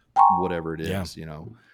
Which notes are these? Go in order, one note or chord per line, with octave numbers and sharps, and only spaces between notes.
G5 G#5 A#5 C6 C#6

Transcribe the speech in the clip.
whatever it is, yeah. you know.